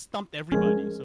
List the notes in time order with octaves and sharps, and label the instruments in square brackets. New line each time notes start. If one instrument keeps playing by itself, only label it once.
[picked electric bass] F3 G#3 C#4 [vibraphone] G#4 A#4